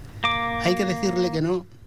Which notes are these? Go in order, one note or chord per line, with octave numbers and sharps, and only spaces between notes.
A#3 D6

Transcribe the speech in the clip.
Hay que decirle que no